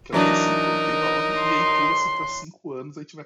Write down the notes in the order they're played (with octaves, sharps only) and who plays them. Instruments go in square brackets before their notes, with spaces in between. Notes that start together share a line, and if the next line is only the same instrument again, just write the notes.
[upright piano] E3 F#3 D4 [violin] D#4 A#4
[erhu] C6